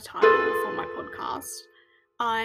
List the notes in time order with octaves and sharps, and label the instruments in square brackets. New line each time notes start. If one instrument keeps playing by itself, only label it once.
[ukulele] F4 G#4 A4 B4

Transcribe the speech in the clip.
title for my podcast, I